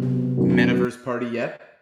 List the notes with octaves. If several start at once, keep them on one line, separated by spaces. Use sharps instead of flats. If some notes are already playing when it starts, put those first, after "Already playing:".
Already playing: C3 F#3 B3
F#2 D#3 F#3 B3 F#4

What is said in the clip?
metaverse party yet,